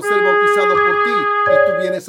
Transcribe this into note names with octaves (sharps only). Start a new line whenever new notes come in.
G#4
D6 D#6 G#6
C#5 D5 G#6